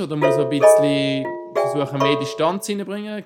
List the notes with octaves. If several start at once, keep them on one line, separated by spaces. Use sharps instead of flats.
F4 F#4 A4 C5 C#5 E5
G#4 A4 C#5 D#5 G#5 B5
F4
F#4 G#4 D5 E5 G5 G#5
A4 C#5 E5 B5 C#6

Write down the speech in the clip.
Oder muss er ein bisschen versuchen, mehr Distanz reinzubringen?